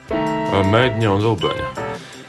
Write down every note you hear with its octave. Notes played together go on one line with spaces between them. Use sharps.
D#3 A3 E5 A#5
C5 F#7
D#1 A4